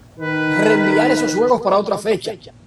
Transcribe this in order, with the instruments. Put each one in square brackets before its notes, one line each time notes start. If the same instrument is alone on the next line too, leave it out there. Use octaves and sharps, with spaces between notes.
[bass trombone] D#3 [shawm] B4